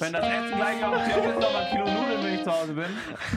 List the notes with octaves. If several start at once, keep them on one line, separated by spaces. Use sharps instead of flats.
D#5
A#3 F5
G5
G#5
G5
D#5
C#5
C#5
C#4 C5
C4 F5
G5
D#4 G5
C#4
D#4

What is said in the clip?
Wenn das Essen gleich auf dem Tisch ist, noch mal ein Kilo Nudeln, wenn ich zu Hause bin.